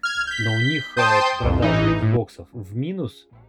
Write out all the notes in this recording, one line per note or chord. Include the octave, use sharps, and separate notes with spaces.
F6 G#6
G6 B6
C5 G5 A5 C6 D#6 G6
C2 F2
A1 E3 D#4
A2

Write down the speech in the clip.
но у них э, продажи Xbox в минус,